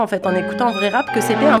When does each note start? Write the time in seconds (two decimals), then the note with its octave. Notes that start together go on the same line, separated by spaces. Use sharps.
0.24 G#2 F#3 G#4 C#5 G6
0.71 D#6
1.08 B2 A3 C#4 A#4 G5 G#5 G6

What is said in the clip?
en fait, en écoutant vrai rap, que c'était un